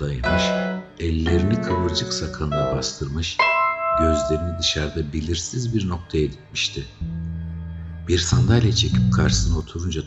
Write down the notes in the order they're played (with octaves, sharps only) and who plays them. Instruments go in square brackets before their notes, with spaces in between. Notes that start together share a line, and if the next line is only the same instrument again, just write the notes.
[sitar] F2 [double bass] F#3 [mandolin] B4 E5
[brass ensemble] A#2 C#3 A3 [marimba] F#3 F4
[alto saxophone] F#3 [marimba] A#4 B5
[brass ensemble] C2 [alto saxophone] E5
[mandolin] E5 C6
[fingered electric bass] E2
E2 B2
E2 A2 C#4
B1 G#2 B2 F#3
G#1 F2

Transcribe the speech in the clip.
dayamış, ellerini kıvırcık sakalına bastırmış, gözlerini dışarıda belirsiz bir noktaya dikmişti. Bir sandalye çekip karşısına oturunca